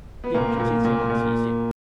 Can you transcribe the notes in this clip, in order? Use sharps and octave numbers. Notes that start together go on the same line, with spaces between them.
B3
A#2 A#3
A#2
A#2
A#2